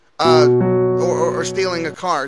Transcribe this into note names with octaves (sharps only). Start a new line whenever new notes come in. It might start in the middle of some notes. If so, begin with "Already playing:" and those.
B2 F#4
F#3 F#4